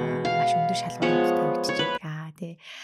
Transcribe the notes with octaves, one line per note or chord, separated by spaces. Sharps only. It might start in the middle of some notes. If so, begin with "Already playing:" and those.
Already playing: B2 G#3
F5
F3 G#3 B3 C#5
C#5
B4